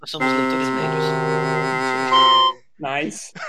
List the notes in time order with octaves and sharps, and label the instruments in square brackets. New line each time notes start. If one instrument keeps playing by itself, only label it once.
[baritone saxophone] C3 [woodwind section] C4
[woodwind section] F#2 D#3
[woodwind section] B2 F3 A#5 [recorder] C6